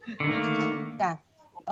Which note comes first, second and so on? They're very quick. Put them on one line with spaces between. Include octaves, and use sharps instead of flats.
D3 D#3 A3 A#3